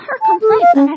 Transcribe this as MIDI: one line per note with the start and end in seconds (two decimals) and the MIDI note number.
0.22 0.34 81
0.41 0.60 69
0.60 0.72 77
0.75 0.85 61